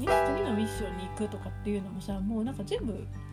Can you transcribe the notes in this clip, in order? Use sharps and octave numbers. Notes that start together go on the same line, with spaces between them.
G4 B4 E5 G#5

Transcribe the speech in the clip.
次のミッションに行くとかっていうのもさもうなんか全部